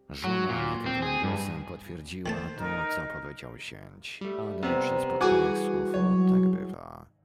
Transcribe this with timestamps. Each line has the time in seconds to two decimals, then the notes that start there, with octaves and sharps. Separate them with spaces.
0.24 F#3
0.49 A#2
0.86 C4
1.02 G#4
1.23 G2
2.26 D#3 A3 C5 A5
2.59 D#4 A#4
4.21 G3 A3
4.63 C3 G3 B3 C4 C5 A#5
5.20 E3 G3 F#4 G#4 F#5 G#5 D6
5.94 F#3 C#5